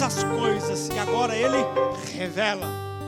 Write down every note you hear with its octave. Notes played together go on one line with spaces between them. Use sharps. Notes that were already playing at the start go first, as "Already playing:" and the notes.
Already playing: C3 G3
G4
A#4
G4
A#4
A#4
D#5
G4 C5
G4 C5